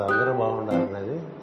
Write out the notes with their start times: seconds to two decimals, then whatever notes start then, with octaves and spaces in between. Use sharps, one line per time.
0.08 G4 D#6 F#6 G6
0.26 G5
0.71 E3 F3 C4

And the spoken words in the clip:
అందరూ బాగుండాలనేది